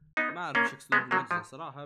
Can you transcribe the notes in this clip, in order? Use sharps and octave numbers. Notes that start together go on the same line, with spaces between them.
B3 D#4
A#3 C#4
G#3 B3
F#3 A#3
F3